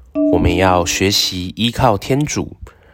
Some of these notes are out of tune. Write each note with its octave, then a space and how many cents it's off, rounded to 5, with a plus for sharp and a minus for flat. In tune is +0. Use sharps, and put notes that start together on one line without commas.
D4 +0 D#5 +30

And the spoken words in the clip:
我们要学习依靠天主，